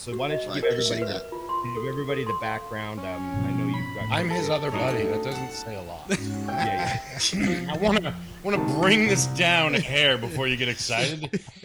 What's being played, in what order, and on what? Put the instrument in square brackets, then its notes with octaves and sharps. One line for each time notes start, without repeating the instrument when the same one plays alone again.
[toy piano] F#4
D#5
A#4
E5
B4
F4
C6
A4
A4
C6
F5
[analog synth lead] C#4
[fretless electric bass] G#2 B2 F3
[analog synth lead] B5
[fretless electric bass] A2
[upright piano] A4
[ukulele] C#4 D#4 F#4
[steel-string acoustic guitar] A3 D4
F#5 A5
[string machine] G#2 C#4 F#4
[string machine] C5 E5 [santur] G5
[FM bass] F3
[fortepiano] C3 D#3 A5
C2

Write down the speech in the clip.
So why don't you Well, give everybody the that. Give everybody the background. Um, I know you've got. I'm his other education. buddy. That doesn't say a lot. Yeah, yeah. I want to want to bring this down a hair before you get excited.